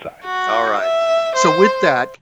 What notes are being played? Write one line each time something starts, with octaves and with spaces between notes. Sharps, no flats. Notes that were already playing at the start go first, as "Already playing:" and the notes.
F#4
E5
C5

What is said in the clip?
side. All right. So with that,